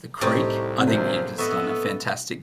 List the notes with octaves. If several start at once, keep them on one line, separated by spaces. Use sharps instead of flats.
C2 A2 C4 D#4 G4 A#5 C#6
A#1 E2 C3 F#3 C5
B3 A4 D#5 E5 C#6